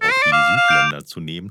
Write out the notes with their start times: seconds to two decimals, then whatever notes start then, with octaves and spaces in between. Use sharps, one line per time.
0.02 A4
0.11 C5
0.22 D5
0.32 F5 D6
0.56 F5
0.68 G6 D7 F7